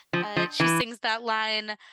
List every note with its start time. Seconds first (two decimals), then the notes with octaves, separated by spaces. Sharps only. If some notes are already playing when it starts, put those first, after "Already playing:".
0.13 F3
0.36 F3
0.60 E3